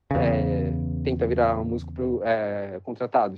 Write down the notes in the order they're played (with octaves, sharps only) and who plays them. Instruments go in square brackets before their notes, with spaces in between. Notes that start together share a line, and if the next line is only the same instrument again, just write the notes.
[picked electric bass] E2 C#3